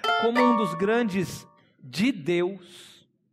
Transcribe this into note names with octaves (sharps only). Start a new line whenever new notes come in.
A4 F5
D5 A#5 B5 C#6